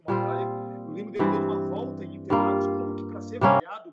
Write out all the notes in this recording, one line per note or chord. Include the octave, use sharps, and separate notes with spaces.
A#2 G3 C4 F4
G2 E3 G3 C4
G2 G3 A#3 F4
C3 G3 A#3 C#4